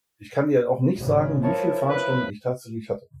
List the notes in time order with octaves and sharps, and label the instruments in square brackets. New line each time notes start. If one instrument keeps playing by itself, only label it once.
[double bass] G#1 C#3
[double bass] F3 E4 [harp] A#4 C#5 A5
[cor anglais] B4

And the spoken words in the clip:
Ich kann dir auch nicht sagen, wie viele Fahrstunden ich tatsächlich hatte.